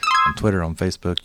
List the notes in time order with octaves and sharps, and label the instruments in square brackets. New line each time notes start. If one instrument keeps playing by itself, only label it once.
[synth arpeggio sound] E6
D#6
C6
G#6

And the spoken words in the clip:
on Twitter, on Facebook.